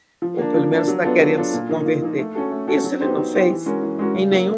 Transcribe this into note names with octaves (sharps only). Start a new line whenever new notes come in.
F3
A#3 D4
F3
A#3 D4
F#3
B3 D4 F4 A4
F#3
B3 D4 F4 A4
A#2
F3 A#3 D#4
A#2
F3 A#3 D#4
A3
C#4 F#4 A4
A3
C#4 F#4 A4
F#3
B3 D#4 G4 C5
F#3
B3 D#4 G4 C5
E3
G#3 C#4 F#4 A#4
E3
G#3 C#4 F#4 A#4
C#3
F#3 A#3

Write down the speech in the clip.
Ou pelo menos está querendo se converter. Isso ele não fez em nenhum